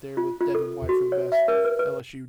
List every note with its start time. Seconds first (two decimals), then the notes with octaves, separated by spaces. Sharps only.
0.17 F4
0.41 F4
0.55 A4
0.89 F#4
1.12 C#5
1.32 E5
1.48 A#4
1.65 B4
1.79 B4